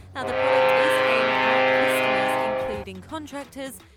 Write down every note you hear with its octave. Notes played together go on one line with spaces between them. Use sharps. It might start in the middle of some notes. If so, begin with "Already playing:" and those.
G#2 C3